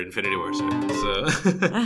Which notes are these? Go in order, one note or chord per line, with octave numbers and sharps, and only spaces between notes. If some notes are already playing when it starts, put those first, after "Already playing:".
C3
D4
C3
B2
C3
C#3
C3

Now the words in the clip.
Infinity War, sorry. So